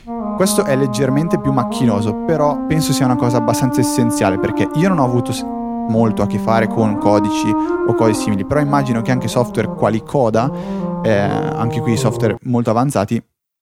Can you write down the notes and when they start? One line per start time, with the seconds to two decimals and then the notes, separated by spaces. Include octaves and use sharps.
0.06 A#3
0.22 G#3
0.39 G#3
1.71 A#3
2.37 C4
3.03 D4
3.69 D4
4.36 F4
4.52 D4
4.68 D4
4.85 C4
5.34 A#3
5.95 F3
6.00 G3
6.67 A#3
6.78 C4
6.89 D4
6.99 D#4
7.66 F4
7.77 F4
7.87 F4
7.99 D#4
8.15 C4
8.54 C4
8.65 G#3
8.98 G3
9.15 F3
9.31 G#3
9.48 G3
9.64 F3
9.75 D#3
10.30 D#3
10.46 F3
10.63 G3
10.79 F3
11.08 A#2
11.15 C3
11.22 D3
11.29 D#3
11.95 C3
12.12 A#2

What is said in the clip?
Questo è leggermente più macchinoso, però penso sia una cosa abbastanza essenziale perché io non ho avuto molto a che fare con codici o cose simili, però immagino che anche software quali Coda, eh, anche qui software molto avanzati,